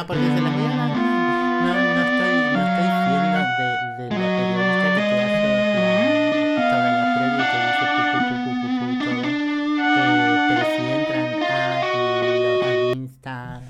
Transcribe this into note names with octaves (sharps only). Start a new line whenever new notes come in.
D3 B3
B3 F4
D5
F#3 F5
F#5
G#3
F#3 D#5
D5
G#3 D#5
F#3
D4
D4
B3 F5
D4 F#5
B3
D4
B3
D4
F#5
F4
D#4 D#5
F4 D#5
F#4
F#4
F#4